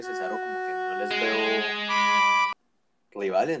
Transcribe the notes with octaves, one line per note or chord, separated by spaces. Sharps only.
F#4
G#3
B5 D6